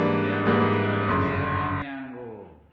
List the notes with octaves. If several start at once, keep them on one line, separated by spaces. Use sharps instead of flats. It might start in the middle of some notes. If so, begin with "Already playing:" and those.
Already playing: G#2 E3 G3 A#3 D4
G#2 E3 G3 A#3 D4
G1 F#2 C#3